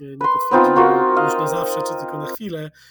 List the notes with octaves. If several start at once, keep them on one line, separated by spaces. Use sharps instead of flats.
B4 C6
B3 C4 D#4 F4
D#4 F4 F#4 A#4
D#5 F5